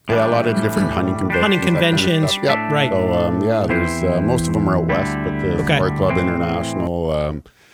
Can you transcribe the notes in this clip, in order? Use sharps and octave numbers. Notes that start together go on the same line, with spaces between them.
A2 E3 G3 D4
G3 D4 C5
A2 A3 D4 A4 E5
E2 E3 C4 E4 C5
D2 D3 G3 E4
A2 E3 C4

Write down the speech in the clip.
Yeah, a lot of different hunting conventions. Hunting that kind of conventions. Yep. right. So um, yeah, there's uh, most of them are out west, but the Okay. Sport Club International, um,